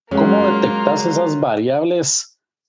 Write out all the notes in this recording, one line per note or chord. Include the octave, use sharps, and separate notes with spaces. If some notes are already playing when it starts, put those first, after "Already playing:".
F#3 G#3 A#3 C#4 F4